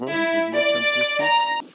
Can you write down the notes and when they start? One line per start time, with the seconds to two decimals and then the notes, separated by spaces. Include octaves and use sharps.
0.12 E4
0.55 D5
1.24 A#5